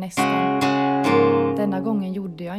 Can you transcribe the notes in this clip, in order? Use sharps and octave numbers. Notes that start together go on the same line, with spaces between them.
C#3 G#3 C#4 F#4
C#3 G#3 C#4 F#4
G#2 F3 A#3 F4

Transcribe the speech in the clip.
nästan. Denna gången gjorde jag